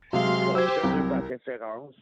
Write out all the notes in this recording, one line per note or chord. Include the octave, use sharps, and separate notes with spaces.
C3 F#3 G#3 F#4 F5 C6
G4 C5 E6 G#6
C2 F#3 C4 A#4